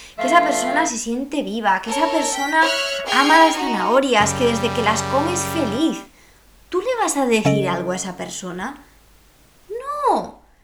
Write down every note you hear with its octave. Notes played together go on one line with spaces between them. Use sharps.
F3 A3 B3 F4 E5 F5
A4 A#4 C#5
G5 B6
C#5 E5 F6 F#6
G#4 G5 F6 G#6 C7 C#7
D#4 F#4
F#2 C#3 G3
C#3 F#3 C#4 A4 D#5 D7